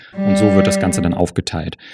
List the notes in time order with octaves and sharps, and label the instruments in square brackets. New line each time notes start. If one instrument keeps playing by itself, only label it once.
[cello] G3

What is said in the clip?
Und so wird das Ganze dann aufgeteilt.